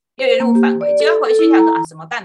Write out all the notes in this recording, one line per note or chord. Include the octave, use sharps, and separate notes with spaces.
C5
A#3
G4
D5
A4
A4
E4
A#5